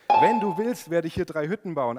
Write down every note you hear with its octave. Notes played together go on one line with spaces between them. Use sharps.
G#5 A5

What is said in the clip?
Wenn du willst, werde ich hier drei Hütten bauen.